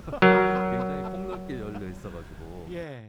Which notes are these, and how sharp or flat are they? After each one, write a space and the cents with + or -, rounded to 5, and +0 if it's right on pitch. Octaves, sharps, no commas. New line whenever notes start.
F#3 +15 A#4 +5